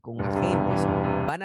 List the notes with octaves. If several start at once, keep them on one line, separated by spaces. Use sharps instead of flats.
E1 G2
C3
E2
E3
E1
C3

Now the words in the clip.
con agentes, van